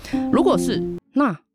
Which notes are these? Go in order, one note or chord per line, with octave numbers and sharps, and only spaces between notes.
C4
C4
F3
F3